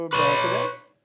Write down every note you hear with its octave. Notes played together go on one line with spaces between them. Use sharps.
B4 C#5